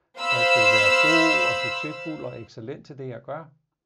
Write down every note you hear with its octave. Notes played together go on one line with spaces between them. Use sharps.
C5 F5 B5 E6